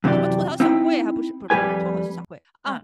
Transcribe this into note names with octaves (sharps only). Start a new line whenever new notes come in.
F#2 C3 E3 G4 D5
C4 D#4 E4 G5
F2 G3 G4 B4 G#5